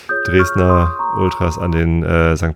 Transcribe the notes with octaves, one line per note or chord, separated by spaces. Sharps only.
F4 G#4 C#5 D#6 G6
C#6 F6
C6 D#6
A#5 C#6